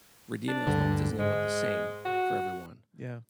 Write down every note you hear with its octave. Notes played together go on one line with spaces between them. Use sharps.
D4
D2 G2 D3
G#2 G#3
F#4